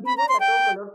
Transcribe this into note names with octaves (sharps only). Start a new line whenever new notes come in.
B5
A#5
C6
G5